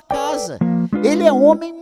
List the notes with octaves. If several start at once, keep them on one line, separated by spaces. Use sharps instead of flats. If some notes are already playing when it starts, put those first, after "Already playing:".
A4 B4 D5 G5
F3 A#3
G#3 D4 F4 B4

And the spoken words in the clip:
casa ele é homem